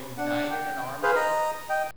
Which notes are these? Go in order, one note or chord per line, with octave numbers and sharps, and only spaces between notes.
D4 F#5
G5
G#4 B4 C5 F5
D#5 A#5
D#5 G5